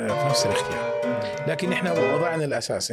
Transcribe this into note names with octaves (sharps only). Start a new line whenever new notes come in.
D3 D4 F4
A#4 D5
G#3 B3
G#4 B4
A#2 A#4 D5
G#3 B3
D3
G#3 B3
D5
A#2 B4 D#5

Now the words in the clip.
في نفس الاختيار. لكن إحنا وضعنا الأساس.